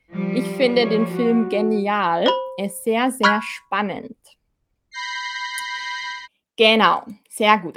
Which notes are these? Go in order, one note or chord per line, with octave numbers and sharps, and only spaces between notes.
F3 G3
C#5
F#4
C5 B5
B5 C#6 F6 F#6 G#6 B6
B5 G6 A#6 C7